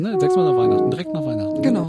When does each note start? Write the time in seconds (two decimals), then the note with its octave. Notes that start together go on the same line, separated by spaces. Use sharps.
0.13 F#4
0.59 F#2 D#3 G#3
1.05 D#4
1.51 E2 C#3